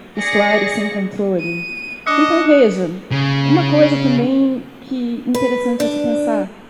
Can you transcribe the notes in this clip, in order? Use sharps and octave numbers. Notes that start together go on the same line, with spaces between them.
G#4 D5 A#6 C#7
D#7
D4 D#5 D6 F#6 C#7
C#3
B4
D4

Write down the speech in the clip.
estuário sem controle. Então, veja, uma coisa também que interessante a se pensar,